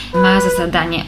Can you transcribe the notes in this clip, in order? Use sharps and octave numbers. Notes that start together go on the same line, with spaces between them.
B4